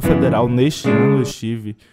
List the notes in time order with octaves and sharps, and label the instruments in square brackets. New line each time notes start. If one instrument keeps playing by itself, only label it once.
[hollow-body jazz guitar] F#2 C#3 E3 B3
C#3 G#3 D4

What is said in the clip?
federal neste ano. Eu estive